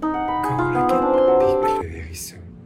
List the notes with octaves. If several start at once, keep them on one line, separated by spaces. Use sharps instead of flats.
D#4
F#5
B5
G#4
F4
B3
C4
D4
C6
F#3
G4
A4